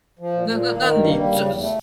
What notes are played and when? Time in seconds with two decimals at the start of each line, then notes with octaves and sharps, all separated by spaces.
0.19 F3
0.33 A#2
0.48 A#2
0.61 A#3
0.76 D#3
0.90 G2
1.03 A#3
1.17 G3
1.31 C#3
1.45 E2
1.60 A3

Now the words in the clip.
那那那你最